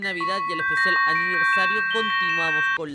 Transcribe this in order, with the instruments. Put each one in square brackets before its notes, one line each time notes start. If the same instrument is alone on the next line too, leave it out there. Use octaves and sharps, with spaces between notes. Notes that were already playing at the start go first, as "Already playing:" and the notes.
[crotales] B6
C#6
C#6
G6
A#6
C#6
D7
G6
E7
G6
G7
A#6
E7
G6